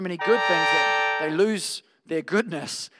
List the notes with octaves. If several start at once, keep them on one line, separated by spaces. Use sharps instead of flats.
A4 D5 G5 A#5